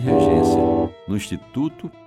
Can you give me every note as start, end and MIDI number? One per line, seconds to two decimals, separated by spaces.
0.02 0.84 40
0.02 0.84 43